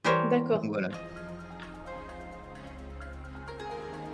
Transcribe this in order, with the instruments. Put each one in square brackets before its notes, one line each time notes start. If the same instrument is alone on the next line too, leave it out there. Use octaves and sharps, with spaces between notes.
[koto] E3 G3 G4 A#4 C5 C#5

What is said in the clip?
D'accord. Voilà.